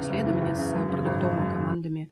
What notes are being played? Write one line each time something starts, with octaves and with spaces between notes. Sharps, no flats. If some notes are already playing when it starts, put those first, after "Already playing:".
Already playing: E2 C#3
F#1
E3
E2
C#3
F#2
C#3
G#1
G#1
F#2
C#3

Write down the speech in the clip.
исследования с продуктовыми командами,